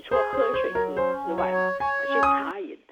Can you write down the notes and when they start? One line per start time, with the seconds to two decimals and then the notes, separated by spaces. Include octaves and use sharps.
0.11 G#4 C5
0.33 C5
0.39 C#5
0.54 C5
0.68 F#3
0.75 A#4
0.96 C#4 C5
1.25 F#3
1.38 C#5
1.53 C#5
1.80 C#5 G#5
2.09 C#4
2.23 D#6